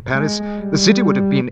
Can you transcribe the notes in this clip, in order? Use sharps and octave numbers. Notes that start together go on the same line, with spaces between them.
G#3
G3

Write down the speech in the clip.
Paris, the city would have been